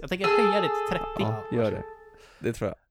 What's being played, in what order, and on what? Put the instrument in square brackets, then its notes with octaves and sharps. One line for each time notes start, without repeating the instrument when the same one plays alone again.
[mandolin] G#4 A4 E6